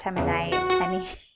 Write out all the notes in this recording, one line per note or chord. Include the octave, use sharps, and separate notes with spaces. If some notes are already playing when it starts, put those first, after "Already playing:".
E2 C#3 E3
F#4 F#5
F#4 F#5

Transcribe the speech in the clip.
time of night and he